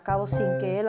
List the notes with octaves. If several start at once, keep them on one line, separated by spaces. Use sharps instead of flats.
C3
C3 C5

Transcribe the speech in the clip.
cabo sin que él